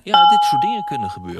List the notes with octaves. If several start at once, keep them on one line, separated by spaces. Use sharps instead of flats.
G#5